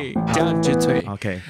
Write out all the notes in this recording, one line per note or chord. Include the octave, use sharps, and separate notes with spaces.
A1
E3
B3